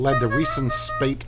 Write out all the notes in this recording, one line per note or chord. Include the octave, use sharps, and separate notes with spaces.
D#5
C#5
D#5
E5
D#5
D#5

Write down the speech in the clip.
led the recent spate